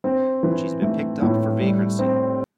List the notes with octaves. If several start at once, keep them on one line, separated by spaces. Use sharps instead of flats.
C4
E3
A3
A2
G3
C4